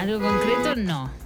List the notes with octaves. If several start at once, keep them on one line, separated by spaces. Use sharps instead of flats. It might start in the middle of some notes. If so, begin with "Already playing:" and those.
F3 B3 G#4 B4